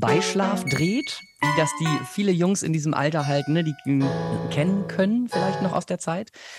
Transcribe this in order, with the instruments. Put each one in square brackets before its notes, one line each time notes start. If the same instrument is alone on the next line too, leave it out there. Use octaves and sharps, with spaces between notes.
[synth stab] F#3 A4
F#3 A#3
C#7
[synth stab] D4 C6 [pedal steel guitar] B5
[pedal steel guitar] F#4 [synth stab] C6
[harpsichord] F5 F#5
B1 E2 A2 E3
A1 D2 A2 A3 B4 G#5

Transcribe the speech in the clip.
Beischlaf dreht wie das die viele Jungs in diesem Alter halt, ne, die äh, kennen können, vielleicht noch aus der Zeit.